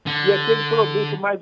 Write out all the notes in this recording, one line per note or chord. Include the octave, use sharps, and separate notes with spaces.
D3